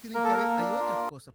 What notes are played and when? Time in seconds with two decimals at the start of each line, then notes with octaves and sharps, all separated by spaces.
0.15 A#3 A#4
0.24 A4
0.33 A#3 A#4
0.58 D4
0.80 F4